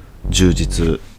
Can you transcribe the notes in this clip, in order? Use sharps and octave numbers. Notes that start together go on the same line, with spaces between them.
F#1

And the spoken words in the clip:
充実